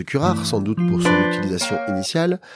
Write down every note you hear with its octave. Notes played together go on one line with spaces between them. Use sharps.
G2 E3 A3
F3 F4
D4 B4 C5
A#3 C#5 F5 G5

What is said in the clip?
curare, sans doute pour son utilisation initiale,